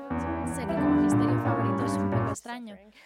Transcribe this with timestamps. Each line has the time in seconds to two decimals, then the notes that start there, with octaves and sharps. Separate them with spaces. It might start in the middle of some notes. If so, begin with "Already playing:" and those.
Already playing: C#4
0.10 E2
0.27 E3
0.44 E2
0.61 G3
0.69 E4
0.77 E2 D3 D4
0.94 G3
1.12 A#2
1.28 A#2
1.45 A2 C#4
1.61 G3
1.79 G2
1.95 G3
2.12 A#2 C#4